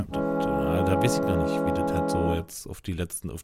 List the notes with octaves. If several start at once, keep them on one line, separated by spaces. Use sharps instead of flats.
E3 G#3 C#4